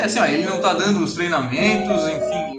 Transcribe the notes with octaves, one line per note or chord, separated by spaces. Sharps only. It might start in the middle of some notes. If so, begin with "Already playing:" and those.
Already playing: A#2 A3 D#4
D5
D5
C5
D5
G2 D#3 G3 A#3
D2 D3 F#3 C4 D#5
F#5
F#5
D#5
D5
D#5
G5